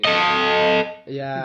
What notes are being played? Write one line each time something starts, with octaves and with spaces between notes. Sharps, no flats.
A4 D#5